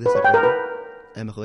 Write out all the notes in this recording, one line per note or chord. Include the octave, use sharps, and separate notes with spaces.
B4
C#5
G5
A#4
B4